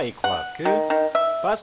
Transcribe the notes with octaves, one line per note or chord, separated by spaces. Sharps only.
F#5
D#3
D#3
E5